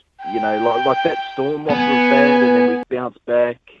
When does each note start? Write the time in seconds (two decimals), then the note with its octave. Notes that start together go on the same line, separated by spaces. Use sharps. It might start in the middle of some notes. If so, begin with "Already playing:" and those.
0.24 G5
1.70 B3 G#5